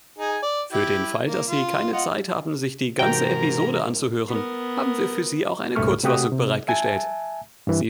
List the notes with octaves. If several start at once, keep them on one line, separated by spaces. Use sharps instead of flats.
D#4 G#4 G#5
D5
E4 G4
A#3
F4
F4 D#5 F#5
G#2 C3 E3 F#4 A#4 G5 A#5
B3 A#4
C2 G2 A#2 A3 C#6 F6
C3 A3 F#4 G4 F#5 D#6
C3
E5 G#5 A5
G2 E3